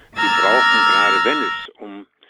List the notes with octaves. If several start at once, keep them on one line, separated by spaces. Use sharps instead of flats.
A#5 D6 E6 F6 G#6 A6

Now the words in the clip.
sie brauchen gerade, wenn es um